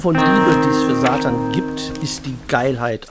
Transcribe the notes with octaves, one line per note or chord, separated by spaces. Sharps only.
D#3 C4